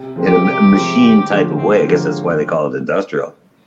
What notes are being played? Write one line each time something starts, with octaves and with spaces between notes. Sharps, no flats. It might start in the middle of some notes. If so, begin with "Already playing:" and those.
Already playing: C3
F3 G#3 C4
G4
C3 G4
F3 G#3 C4
D#2
D3 F3 G#3
D#2 C4
D3 F3 G#3 A#3